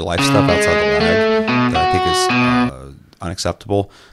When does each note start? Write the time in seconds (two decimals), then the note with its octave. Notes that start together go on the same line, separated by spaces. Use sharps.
0.19 C#3
0.48 G#3
1.01 A3
1.48 B2
1.76 F#4
2.30 B2